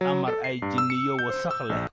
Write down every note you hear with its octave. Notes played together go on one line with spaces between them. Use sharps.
F#3
A4
C7
G2
E6
C#7
G6
C5
E6
A#1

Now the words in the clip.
amar ay jinniyo wasakh leh